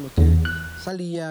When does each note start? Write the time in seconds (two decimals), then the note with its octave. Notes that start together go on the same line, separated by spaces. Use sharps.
0.18 E2
0.45 F#6